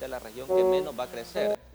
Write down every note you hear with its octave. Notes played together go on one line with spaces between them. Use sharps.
F#3
G#3